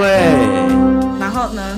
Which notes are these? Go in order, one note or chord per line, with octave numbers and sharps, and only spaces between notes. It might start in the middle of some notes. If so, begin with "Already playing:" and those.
G2 C4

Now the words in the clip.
对。然后呢？